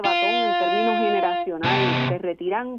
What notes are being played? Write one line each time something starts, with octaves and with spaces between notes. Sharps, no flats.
F4
C3 B3 G4 A5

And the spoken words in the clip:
batón en términos generacional. Se retiran